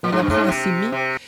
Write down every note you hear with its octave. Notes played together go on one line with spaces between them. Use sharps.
A#2
G#2
G2
G#2
C3
C3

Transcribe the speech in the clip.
on apprend à s'aimer